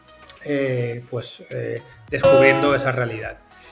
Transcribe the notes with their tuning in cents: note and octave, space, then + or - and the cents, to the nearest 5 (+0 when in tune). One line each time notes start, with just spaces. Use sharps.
C#4 -35 E4 +10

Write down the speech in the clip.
eh, pues eh, descubriendo esa realidad.